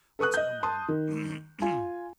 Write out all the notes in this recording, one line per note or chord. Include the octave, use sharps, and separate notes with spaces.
A4 B4 C#6 D#6 F#6
D#5 G6
A5 C6 D#6
D#3
F4 G#5